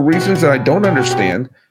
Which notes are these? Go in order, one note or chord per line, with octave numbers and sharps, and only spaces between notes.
C3 F#4
B2
B2
B2 G4
F#4
G4